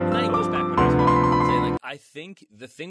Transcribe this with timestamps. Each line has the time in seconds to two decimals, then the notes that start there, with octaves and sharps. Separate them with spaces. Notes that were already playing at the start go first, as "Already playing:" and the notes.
Already playing: G2 F3 C4
0.12 E6
0.34 D6
0.55 D6
0.77 D2 C3 F3 B3 D4 C6
0.99 B5
1.07 C6
1.16 B5
1.24 C6
1.32 B5
1.41 C6
1.49 B5